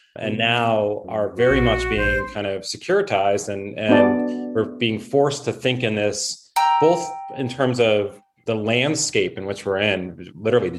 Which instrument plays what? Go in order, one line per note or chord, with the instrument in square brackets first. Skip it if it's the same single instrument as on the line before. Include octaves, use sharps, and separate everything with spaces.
[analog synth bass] B2
F#2
[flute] F#4
[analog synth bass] A#1
[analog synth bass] A#1 [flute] C5
[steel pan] B3 D4 F#4 D5 A5
[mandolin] G5 A#5 E6